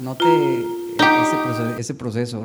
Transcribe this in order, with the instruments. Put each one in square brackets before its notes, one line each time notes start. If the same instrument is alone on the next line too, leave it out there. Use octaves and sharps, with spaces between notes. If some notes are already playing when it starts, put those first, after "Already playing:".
[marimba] F4 A#5
[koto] D#4 G4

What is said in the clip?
Note e, ese proceso, ese proceso.